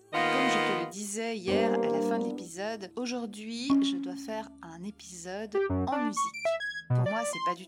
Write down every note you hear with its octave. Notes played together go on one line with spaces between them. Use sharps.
D#3 A#3 B3 F4 D#5 F5
G3 A#3 B3 D4 G4 C5
C#4
G4
F#2
D4
C#6
D7
E5
G#6
B2
D5
C6